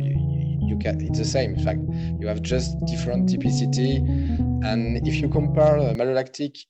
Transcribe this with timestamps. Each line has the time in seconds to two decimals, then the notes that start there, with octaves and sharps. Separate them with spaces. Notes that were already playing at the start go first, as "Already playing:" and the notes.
Already playing: C#3
0.15 E2 E3
0.61 E2 G#3
0.86 D#3
1.09 B2 D#3
1.33 D#3
1.56 E2 D#3
1.88 E3
2.04 E2
2.19 E3
2.50 C#2 E3
2.82 E3
2.97 B2
3.13 F#3
3.37 C#4
3.45 C#3 B3
3.76 B3
3.92 D#2
4.08 C#4
4.29 A#3
4.39 B2 B3
4.71 A#3
4.87 C#2
5.02 D#3
5.34 C#3 E3